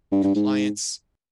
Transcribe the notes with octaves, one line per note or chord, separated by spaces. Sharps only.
G2
G2
G#2